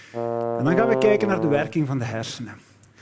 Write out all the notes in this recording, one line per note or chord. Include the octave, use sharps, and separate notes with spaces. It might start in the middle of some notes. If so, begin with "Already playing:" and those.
A#2
C3
A2